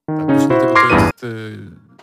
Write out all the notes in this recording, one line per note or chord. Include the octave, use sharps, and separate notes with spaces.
D#3
C#3 C#4 D#4
E4 F#4 C5
C6 D6 F6 G#6 A#6 C7
A1 E2 G2 E3 B4 D#7